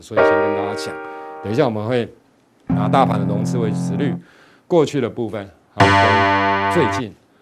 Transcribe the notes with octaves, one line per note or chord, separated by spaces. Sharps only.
D#4 G4 A#4 C#5 D#5
C3 F3 C4
G2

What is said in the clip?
所以先跟大家讲，等一下我们会。拿大盘的融资维持率，过去的部分，还有跟最近，